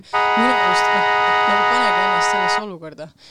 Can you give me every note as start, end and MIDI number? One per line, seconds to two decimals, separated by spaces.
0.14 2.58 68
0.14 2.58 75
0.14 2.58 78
0.14 2.58 82
0.14 2.58 83